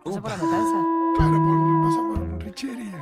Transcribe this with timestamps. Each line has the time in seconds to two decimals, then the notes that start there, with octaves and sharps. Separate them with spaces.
0.41 E4
1.19 D#3
2.15 E2